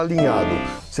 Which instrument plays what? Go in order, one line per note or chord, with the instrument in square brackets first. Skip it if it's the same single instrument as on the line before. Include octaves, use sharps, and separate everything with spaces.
[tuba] C2 [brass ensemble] A2 C#3 D#4 [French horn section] F3 D4 [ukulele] E5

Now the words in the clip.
alinhado. Você